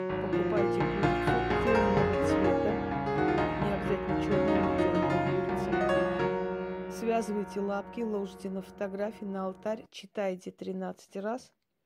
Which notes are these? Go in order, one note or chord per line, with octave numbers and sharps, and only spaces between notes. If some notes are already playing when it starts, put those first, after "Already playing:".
Already playing: F#3
G#1
F3
A#2
A#1
A#1 F4
A#1 F#4
F#1 G#4
C5
F#1 A#4
F2 G#4
C#4
D#3
D#4
A#2 C#4
C2
C#3
G#4
D#2 F#4
F4
A#1 D#4
A#1
F#3
D#2
F#3 C#4
D#4
F#1
C#4
F3 D#4
D#4
C#3
F4
F#3
C2
F3 F#4
D#5
C#5
F3
F#3 A#4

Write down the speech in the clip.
покупайте курицу темного цвета, не обязательно черная, но темная курица. Связывайте лапки, ложите на фотографии, на алтарь, читайте 13 раз.